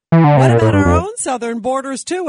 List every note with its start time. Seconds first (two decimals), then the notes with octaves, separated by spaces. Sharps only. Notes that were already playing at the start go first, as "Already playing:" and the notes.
0.12 E3
0.24 D3
0.37 C3
0.49 A#2
0.61 A2
0.73 G2
0.85 F2